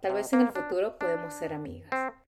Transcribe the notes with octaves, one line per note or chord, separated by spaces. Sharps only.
C3
A#3
D4
D4
C4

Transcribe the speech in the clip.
Tal vez en el futuro podemos ser amigas.